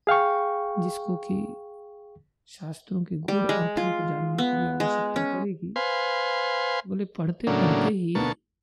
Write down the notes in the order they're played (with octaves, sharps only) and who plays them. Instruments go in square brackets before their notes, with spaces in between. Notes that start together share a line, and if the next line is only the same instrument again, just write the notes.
[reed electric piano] G#4 F5 G5 C#6
[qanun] G3
G#3
F4
B3
G#3
C#4
[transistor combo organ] B4 C5 F5 G#5 C6
A2 C#3 F#3 A#3 D4
D2 B2 A#3 A5 C#6